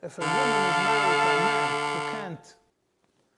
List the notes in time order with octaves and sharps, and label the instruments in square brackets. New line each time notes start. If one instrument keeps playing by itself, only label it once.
[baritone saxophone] D3 [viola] A4 F5